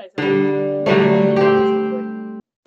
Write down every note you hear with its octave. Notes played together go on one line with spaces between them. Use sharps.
D3 G3
D3 F#3 G3 A3
C4 G4